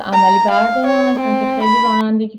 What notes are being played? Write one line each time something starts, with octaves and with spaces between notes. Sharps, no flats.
A#5
F5
C#5
C4
B5